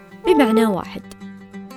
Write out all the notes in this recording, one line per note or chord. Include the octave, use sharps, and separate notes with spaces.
A4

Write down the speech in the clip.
بمعنى واحد.